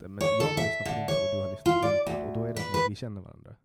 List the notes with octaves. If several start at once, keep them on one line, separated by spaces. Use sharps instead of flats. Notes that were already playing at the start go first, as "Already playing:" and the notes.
C#5
A4
E5
D3
C#5
F4
D5
D2
B4
B4